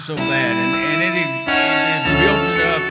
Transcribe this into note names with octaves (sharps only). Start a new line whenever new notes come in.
G3 E4
E6
C#4 D#4 F#5 A5 F6
D2 F3 C#4 A4
F#4 C#7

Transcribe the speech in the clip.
so bad, and, and it, it, they built it up